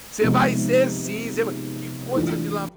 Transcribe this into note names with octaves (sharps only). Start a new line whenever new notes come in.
C3 F3 G#3 B3 D#4
E3 A3 D4 F4